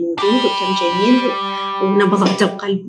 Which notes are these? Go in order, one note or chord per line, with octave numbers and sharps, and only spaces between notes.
G4 B5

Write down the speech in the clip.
موجود وكم جنين ونبضات القلب